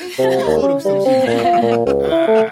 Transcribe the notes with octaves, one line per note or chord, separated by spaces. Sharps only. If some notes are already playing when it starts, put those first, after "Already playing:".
C3
D#2
C#4
G3
C4
A#2
F4
A#2
C#2
E4
A3